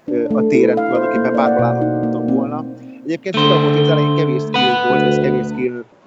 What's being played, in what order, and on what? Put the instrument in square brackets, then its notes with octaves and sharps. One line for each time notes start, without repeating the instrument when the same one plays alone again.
[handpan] D4
A3
E4
F5
C5
A#3
D5
F#5
B2
D#4
A#3
C4
[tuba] D3 [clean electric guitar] A3 C5
[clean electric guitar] B4 F#5
[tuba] D2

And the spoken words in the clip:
a téren, tulajdonképpen bárhol állhattam volna. Egyébként fura volt, hogy az elején kevés skill volt, vagy kevés skill